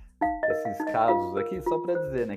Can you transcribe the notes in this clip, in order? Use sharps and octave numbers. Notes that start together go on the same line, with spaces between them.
D#4 F5
D#5
A#4
F5
D#4
D#5
F4 F5
A#4
F4
C5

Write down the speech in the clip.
esses casos aqui, só para dizer, né?